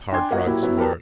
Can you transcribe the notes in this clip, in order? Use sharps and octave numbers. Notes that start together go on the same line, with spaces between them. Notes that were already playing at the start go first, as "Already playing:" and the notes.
D4 G5 G#5 C6 G#6
A#3 F4 F#4 A#4 D#5 F#5
A#2 F#3 E4 G4
F#3 B3 E4
G4 A#4 B4 A5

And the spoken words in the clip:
hard drugs were